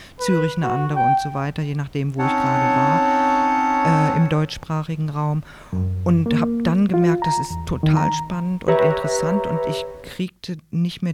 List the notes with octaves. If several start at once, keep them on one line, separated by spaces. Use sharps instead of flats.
B4
F#4
G5
C4 C#4 D#4 C#5 F#5 A5
F#2
A#3
F4
A#5
E2
D#3
A#5
G4 B4 C#5 E5 A#5